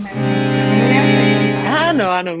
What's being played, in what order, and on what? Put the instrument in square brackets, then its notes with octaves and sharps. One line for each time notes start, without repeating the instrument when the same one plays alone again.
[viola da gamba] C3 G#3 D4